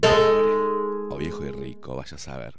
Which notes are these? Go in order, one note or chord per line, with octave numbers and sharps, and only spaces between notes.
G#3 D#4 A4